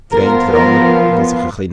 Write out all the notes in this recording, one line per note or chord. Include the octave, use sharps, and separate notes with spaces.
F3 B3 F4 A#4
A#4